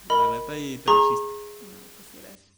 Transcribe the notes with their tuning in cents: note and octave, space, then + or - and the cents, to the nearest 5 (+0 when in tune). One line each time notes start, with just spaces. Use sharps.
A#4 +0 D#5 +0 B5 -10
G#4 +0 A#5 +0 C#6 -40